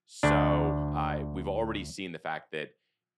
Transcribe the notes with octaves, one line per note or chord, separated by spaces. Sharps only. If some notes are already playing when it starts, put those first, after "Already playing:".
D2 D4